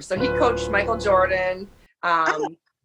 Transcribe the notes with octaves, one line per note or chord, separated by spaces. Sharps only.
D1 F4 B4